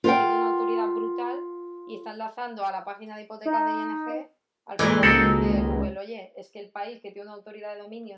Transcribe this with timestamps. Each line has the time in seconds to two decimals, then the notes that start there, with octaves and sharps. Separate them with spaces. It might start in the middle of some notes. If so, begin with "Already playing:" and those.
0.04 F4 A#4 C5 F#5 G5
3.45 D#4
4.79 F2 A#2 E3 G#3
5.03 C#2 D#3 A#3 C4 F#4 A4 F#5